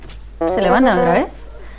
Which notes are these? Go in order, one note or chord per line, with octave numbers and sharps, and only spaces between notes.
E3
F#3
G3
B3
C4
B3